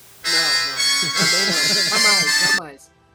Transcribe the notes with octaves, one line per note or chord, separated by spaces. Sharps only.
C#4 G#4 B4 C5 E5 A#5
G3 B3 C#4 C#6
G4 G#4 B4 C5 E5 F5
C#4 F4
C#4 D5 G5 C6
C#4 D#4 A5